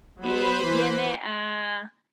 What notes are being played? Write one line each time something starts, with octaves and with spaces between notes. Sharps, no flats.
F#3 B3 B4 C5 B5
E3